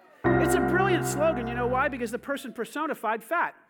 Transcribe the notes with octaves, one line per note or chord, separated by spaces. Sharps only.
C2 F4 A#6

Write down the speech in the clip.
It's a brilliant slogan. You know why? Because the person personified fat.